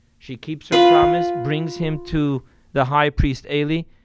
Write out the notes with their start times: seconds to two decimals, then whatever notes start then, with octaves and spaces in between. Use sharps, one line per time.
0.72 F4 B4